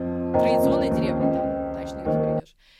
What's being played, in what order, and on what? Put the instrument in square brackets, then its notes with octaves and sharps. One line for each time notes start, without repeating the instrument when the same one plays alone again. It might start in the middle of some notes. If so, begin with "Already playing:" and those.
Already playing: [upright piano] F2 F3 [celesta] C5 D#5
[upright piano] D#2 D#3 [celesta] C5 D#5 G5 A#5
[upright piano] C#2 C#3
D#2 D#3
[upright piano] C#2 C#3 [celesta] C5 D#5 G5
[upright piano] D#2 D#3 [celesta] C5 D#5 G5